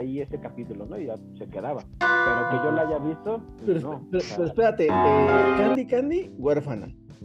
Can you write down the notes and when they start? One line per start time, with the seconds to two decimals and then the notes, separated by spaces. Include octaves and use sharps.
2.01 F4 B4 D6
4.89 F#2 B3 F#4
5.27 C4 G4 G#4 D#5 F5